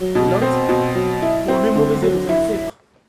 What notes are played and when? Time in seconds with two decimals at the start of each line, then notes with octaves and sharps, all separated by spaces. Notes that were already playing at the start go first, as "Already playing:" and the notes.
Already playing: F#3
0.15 B2
0.42 C4
0.69 B2
0.95 F#3
1.22 E4
1.48 C4
1.75 D3
2.02 F#3
2.29 E4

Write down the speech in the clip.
de Nantes pour mémoriser nos ancêtres.